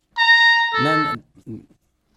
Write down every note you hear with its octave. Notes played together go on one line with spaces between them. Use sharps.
A#5
A4